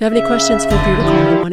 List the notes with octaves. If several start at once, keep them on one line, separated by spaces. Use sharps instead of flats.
C#3 E5
F1 D3 B4
F3 G3 E4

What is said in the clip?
you have any questions, feel free to call at 1